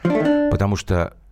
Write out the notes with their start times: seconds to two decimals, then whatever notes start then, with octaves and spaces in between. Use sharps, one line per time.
0.05 F3
0.10 D4
0.15 A3
0.20 D#3
0.25 D4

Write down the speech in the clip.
потому что